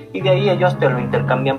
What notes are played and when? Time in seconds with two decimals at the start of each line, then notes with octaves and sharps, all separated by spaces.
0.21 C#3
0.39 G#3
0.56 C#3
0.74 C#3
0.91 G#3
1.10 C#3
1.27 G#3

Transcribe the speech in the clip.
y de ahí ellos te lo intercambian